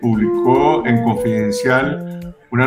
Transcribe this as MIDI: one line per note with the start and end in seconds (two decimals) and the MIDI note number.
0.20 0.80 65
0.82 1.14 58
1.14 1.73 71
1.82 2.29 53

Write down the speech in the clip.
publicó en Confidencial una